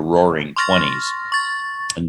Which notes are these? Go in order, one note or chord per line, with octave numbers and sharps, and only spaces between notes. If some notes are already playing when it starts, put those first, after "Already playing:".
C6 C#6 F6 A6 A#6
C#6 A6